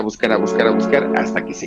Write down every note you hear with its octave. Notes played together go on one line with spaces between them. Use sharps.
F#3 A3 C#4 F4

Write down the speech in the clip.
buscar, a buscar, a buscar, hasta que se